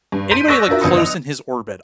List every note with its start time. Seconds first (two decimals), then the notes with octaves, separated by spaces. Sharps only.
0.12 G2
0.31 C6 G6 B6 D7 D#7
0.48 D5 C#6 E6 F#6 A6 A#6
0.68 D4 F4 F#4 A#4 E5
0.82 G1 F2 D4 B4 D#6 C#7
0.97 D#5 F7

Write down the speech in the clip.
anybody like close in his orbit.